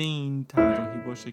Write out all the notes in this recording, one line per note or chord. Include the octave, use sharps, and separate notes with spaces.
E4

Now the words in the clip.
این طراحی باشه